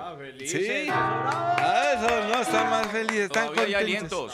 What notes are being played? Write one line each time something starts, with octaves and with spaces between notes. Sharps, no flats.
A2 C3 G#3 F#4 G4
D#5
A2 D3 B3 D#4 E4 F#5